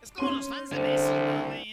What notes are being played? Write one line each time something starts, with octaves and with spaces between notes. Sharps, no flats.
C#4 C#5 C6 D#7
C2 D3 C5